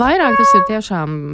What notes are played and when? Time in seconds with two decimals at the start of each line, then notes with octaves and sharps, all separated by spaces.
0.23 C#5